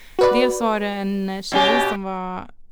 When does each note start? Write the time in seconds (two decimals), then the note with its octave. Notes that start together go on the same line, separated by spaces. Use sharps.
0.19 F#4 B4 D5
1.52 B2 C#4 G4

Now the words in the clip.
Dels var det en tjej som var